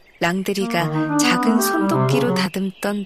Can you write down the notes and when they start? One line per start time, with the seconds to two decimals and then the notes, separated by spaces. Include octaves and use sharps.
0.60 A#3
0.79 D#3
0.95 D#4
1.09 D4
1.23 B3
1.44 A3
1.58 G4
1.80 G3
1.92 C3
2.09 C#3
2.27 F#3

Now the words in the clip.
랑드리가 작은 손도끼로 다듬던